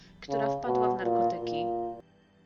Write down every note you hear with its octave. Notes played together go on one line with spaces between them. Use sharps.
C#3
B2
A#2
A#2